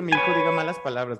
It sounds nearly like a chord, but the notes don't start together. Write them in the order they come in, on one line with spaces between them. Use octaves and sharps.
G#5 B4 C#5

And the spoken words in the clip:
mi hijo diga malas palabras,